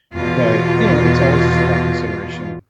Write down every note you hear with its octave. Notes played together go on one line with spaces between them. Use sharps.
E2 B2 F4